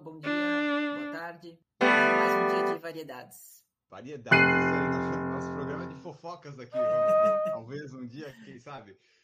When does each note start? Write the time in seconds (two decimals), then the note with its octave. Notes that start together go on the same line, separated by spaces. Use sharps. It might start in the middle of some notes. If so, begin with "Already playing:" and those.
0.24 D4
1.81 G3 A3 B3
4.31 F1 F#6 C7 D#7
6.73 D#5